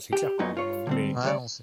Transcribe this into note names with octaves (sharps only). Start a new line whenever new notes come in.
G4
F#2 A#2 F#3 B3 D#4
F4 C#5
D3 G3 C4
D2 G2 C#5 D5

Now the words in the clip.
C'est clair, quoi. Mais,